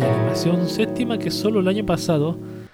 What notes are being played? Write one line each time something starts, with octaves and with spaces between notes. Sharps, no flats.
A2 D#3 F#3 B3 E4 G#4